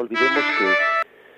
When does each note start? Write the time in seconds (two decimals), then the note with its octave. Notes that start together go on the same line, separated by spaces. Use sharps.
0.15 E4
0.31 E4
0.36 D4
0.51 A4
0.65 D5
0.79 E5